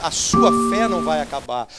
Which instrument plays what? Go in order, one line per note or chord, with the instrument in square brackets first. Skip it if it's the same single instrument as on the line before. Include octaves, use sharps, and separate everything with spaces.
[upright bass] A#3 [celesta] G4 D6